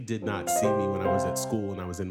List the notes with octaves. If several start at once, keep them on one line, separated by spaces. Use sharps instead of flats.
F3 C4
F5
D#5
C2 G4 C5
C3 G3 C4 C5 F5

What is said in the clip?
did not see me when I was at school and I was in